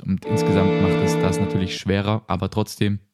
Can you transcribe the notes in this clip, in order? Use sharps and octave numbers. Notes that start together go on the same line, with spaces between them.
E3 A#3 D4 A4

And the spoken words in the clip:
und insgesamt macht es das natürlich schwerer, aber trotzdem,